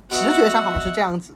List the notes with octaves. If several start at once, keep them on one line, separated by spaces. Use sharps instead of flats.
B2 F#4 E5 F#5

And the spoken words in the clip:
直觉上好像是这样子。